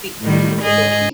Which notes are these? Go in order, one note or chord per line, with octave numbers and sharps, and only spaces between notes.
A2 D#3 G3
G#2 G#4 D#5